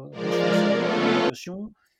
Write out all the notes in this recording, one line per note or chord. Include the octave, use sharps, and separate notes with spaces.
F3 G#3 A#4 D5
A3 B3 C#4 F4 A4